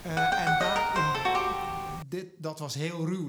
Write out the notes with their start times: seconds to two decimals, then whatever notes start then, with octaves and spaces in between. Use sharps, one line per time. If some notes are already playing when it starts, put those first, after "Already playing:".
0.17 F#5
0.32 G5
0.47 F#5
0.61 D#5
0.76 A#4
0.96 C5
1.15 A4
1.25 F#4
1.35 G4